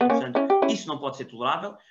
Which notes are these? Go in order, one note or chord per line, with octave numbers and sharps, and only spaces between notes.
B3
A#3 C#4
C#4 E4
G4
C#4 E4